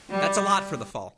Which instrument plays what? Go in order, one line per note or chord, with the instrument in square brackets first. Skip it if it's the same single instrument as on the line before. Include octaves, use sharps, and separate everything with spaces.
[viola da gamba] G3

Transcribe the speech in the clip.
That's a lot for the fall.